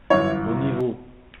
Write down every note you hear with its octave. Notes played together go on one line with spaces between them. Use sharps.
G1 F#2 E3 C#5